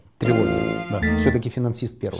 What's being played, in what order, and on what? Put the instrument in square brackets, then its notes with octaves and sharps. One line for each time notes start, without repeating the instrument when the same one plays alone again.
[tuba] A1 [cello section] F3 F4 F5
[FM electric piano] E2 A6 B6 [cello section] D#3 A#3 [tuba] A3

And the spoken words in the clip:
Трилогия. Да. Все-таки финансист первый.